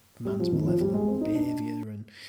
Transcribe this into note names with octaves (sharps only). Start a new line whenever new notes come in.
G3
F3
D#3
F3
G3
G#3
C4
D#4
D4